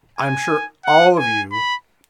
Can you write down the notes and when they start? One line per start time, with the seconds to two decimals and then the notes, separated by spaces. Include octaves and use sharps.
0.19 G#5
0.85 F#5
1.18 G#5
1.52 B5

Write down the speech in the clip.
I'm sure all of you,